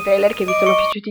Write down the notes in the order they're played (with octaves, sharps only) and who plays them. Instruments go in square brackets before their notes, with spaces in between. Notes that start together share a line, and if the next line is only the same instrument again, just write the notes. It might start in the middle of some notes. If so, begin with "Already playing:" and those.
Already playing: [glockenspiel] D#6 D#7
[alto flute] D#5 [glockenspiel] D6 D7
[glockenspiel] C#6 C#7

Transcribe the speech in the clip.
trailer che vi sono piaciuti